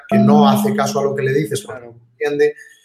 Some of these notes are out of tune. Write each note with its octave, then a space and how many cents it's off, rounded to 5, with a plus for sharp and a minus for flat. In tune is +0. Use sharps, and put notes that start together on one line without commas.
G#3 +0 F4 -5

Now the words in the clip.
que no hace caso a lo que le dices porque no entiende,